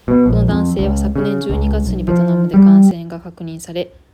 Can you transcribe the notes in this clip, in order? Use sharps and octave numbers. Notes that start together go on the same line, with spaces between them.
B2
A#1
F2
C#2
C#3
C#2
B1
F3
G3